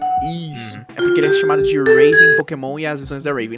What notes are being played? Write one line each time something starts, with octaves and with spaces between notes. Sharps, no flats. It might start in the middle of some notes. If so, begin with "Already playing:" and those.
F#5
F4
G4
A4
G#6